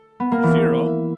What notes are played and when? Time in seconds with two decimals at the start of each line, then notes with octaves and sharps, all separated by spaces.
0.20 B3
0.32 A#3
0.43 E3